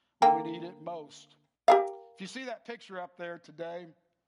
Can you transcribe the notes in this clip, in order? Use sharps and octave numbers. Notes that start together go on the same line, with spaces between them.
D3 A#3 G5
G4 A#4 F5